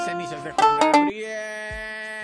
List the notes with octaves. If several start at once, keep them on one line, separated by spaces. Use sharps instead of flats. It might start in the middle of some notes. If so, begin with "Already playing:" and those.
Already playing: F4
G4
A4
D#4
D4